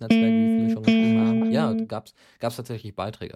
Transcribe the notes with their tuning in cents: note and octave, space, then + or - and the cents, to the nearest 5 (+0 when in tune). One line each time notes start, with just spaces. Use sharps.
A3 +45
A3 +30